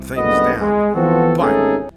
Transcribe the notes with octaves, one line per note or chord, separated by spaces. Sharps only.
F#1 G2 A3 B3 D#5
G#3
E3 F3 B3 C4 F#4 A4
G#1 A3 C#4 D#4 G#4 A4